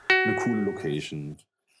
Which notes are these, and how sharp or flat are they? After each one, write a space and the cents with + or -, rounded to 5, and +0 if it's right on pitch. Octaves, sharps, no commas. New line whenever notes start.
F#4 +20